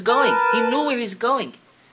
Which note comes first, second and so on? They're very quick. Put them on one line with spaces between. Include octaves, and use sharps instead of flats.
A5 A#4 B4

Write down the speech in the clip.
going, he knew where he's going.